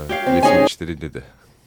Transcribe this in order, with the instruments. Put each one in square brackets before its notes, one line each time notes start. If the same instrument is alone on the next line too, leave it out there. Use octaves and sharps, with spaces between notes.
[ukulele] G4 C#5 F5
[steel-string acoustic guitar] C4
[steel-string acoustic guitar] C#4 [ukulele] D#4 G#4 D#5 G#5